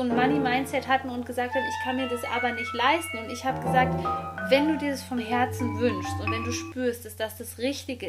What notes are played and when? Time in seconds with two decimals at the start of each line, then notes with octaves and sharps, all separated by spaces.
0.10 D3 E3 A3 A#3 C4
1.51 A5
1.72 A#5
1.85 F7
1.97 E5
2.24 C#7
2.38 F#6
2.54 C#7
2.66 E6
2.79 F7
2.95 C#7
3.10 E5
3.49 D#2
3.65 E2 F#3 F4 C5 E5 G5
4.04 G5 D#6
4.38 F#3
4.57 A5
5.18 A4
5.32 G2
5.60 D4
5.89 C6
6.05 F#2
6.27 E4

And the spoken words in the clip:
ein Money-Mindset hatten und gesagt haben, ich kann mir das aber nicht leisten. Und ich habe gesagt, wenn du dir das vom Herzen wünschst und wenn du spürst, dass das das Richtige